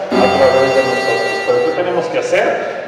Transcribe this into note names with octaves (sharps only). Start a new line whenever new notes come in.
F#2 G3 G4